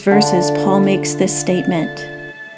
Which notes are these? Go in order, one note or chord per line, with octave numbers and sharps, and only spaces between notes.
D3 F4